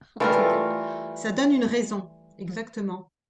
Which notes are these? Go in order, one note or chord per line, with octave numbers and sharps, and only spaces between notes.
E3 G3 A3 F4 A4 A#4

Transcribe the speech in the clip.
en tout cas. ça donne une raison, Mm. exactement.